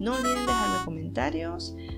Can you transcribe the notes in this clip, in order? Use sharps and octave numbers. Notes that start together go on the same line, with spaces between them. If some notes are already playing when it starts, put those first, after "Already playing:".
C5
E5
G#4
F#4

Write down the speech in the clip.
No olviden dejarme comentarios,